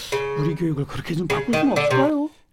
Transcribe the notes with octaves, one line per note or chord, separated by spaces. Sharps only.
C#3
C#3
D#3
D3
C3